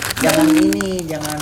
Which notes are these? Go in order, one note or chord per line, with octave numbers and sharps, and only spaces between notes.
C4
D5
D#5
D#4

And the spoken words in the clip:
jangan ini, jangan